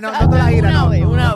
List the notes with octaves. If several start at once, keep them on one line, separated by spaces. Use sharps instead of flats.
F#1 E2